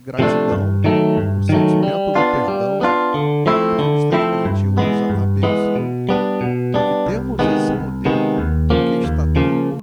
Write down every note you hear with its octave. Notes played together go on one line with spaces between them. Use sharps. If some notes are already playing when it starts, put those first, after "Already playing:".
C3 F3 A3 D4
G2
D#3 F#3 A3
G2
D#3 F#3 A3
G3
B3 D4 F4
G3
B3 D4 F4
D3
F3 A3 C4 E4
D3
F3 A3 C4 E4
G2
E3 G#3 B3
G2
E3 G#3 B3
B2
G3 B3 D4
B2
G3 B3 D4
C2
C3 D#3 G#3 B3
C2
C3 D#3 G#3 B3
D#2
C#3 F3 A#3
D#2
C#3 F3 A#3